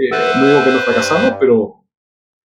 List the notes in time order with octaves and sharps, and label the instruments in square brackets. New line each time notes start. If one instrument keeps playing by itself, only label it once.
[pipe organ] B4 C5 [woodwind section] E5 F#5 E6
[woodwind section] G2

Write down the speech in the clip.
no digo que no fracasamos, pero